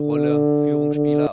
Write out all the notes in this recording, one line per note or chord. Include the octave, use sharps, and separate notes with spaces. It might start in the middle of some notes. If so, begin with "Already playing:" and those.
Already playing: D3
D3